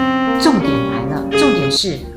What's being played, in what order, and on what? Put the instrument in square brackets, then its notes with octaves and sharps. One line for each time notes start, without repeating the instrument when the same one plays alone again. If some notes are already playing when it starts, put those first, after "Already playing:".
Already playing: [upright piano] C#3 [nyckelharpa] C4
[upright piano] A#3
[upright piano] G3 [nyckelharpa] C#4
[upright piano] C#3
[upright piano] C#3 [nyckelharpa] G#4